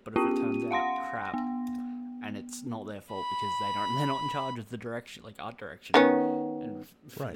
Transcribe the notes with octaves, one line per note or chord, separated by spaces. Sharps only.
B3 C#4 F4 G4 D#7
F5 F#5 C6 A#6
B3
B5
D#3 B3 C#4